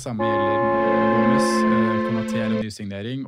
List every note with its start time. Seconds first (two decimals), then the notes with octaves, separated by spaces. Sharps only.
0.19 C#4 F4
0.65 A3 C5